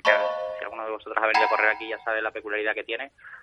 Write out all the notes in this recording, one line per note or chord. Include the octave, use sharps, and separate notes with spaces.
C5 D#5 F5 A5 B5 C#6
F#5 G5 A#5 B5 G#6 C#7